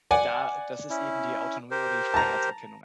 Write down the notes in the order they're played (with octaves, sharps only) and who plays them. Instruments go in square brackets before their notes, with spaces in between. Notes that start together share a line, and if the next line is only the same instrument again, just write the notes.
[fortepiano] D5 F#5 G#5
[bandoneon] C#4 E4
G4 A#4 C5
[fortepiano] A5 A#5